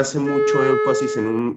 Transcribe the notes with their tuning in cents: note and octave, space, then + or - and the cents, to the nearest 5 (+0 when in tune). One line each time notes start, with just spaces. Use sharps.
G#4 +45